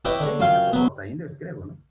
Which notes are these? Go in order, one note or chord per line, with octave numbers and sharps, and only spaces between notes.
E4 G4 B4 C#5 D#5 G5
D3 C#5
F#2 F4 F5 G5
F#3 B3